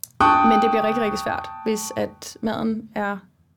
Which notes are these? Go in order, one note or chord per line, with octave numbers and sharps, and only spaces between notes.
G5 A5 C#6 D#6 F#6